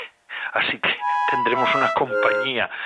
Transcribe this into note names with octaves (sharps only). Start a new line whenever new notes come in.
G#5 B5
E5
D#4 G#4 C5 F6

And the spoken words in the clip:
Así que tendremos una compañía,